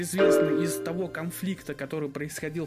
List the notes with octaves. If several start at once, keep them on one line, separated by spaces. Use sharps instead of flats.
C4 D#4 F4 G4 A4 D5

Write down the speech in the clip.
известно из того конфликта, который происходил